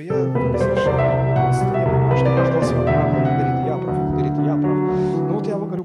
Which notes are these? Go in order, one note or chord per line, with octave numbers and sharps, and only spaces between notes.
C3 A4
E1 B4
D5
G3 C5
C5
C2 D5
E5
C2
B2 F#5
G3
E5
C2
C3 B4
D5
E3 C5
E1 D5
D2 E5
C3
F#5
E3
F#3
D2
D2
D3
F#3
D2
E3
G3